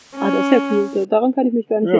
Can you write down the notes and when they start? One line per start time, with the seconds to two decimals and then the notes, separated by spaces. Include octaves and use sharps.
0.18 C#4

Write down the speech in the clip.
Ah, das ist ja cool. Da, daran kann ich mich gar nicht Ja.